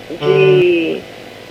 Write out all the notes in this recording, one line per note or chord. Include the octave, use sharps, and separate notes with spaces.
D3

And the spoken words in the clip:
de,